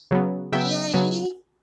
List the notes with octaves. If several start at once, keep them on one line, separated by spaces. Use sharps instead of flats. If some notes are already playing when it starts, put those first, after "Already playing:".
C#3 F#3 B3
C#3 F#3 B3 E5 G5
C#3 F#3 B3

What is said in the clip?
E aí,